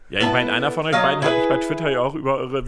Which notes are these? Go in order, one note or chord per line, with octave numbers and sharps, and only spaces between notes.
B3 E4 A4
F#3 D#4 D#5 F5
E4 G#4 B4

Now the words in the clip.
Ja, ich meine, einer von euch beiden hat mich bei Twitter ja auch über eure,